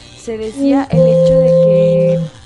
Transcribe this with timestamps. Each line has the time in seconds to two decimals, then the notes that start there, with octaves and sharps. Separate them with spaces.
0.56 C#4
0.93 E3 C5